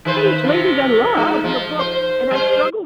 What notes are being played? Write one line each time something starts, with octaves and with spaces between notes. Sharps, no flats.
D#3 B4 C5
C3 F3
G#3 D#4
F3
C5
G3 C5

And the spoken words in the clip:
ladies, I love your book, and I struggle